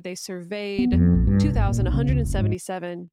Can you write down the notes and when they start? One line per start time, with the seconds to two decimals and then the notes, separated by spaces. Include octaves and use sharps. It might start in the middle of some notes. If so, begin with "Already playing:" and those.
0.78 B3
0.92 F2
1.15 A#1
1.27 G2
1.43 C2
1.55 G#1
1.68 A#2
1.81 B1
1.94 C#3
2.09 C#2
2.25 F#1
2.38 G#2